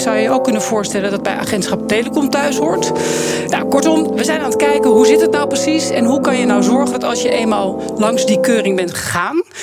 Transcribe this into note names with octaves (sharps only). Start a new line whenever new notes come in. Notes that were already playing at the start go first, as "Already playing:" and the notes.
Already playing: C3 F#3 C4 C5
E2 D#3 A3 C4
E2 D#3 A3 C4
E2 D#3 F#3 A4
G2 D#3 A3 C4
D#2 D#3 A3 C4 A4
A2 F#3 C4
D#2 D#3 G3 B3
D#2 D#3 F#3 A3 C4 B4
F#2 E3 G3 C4 C5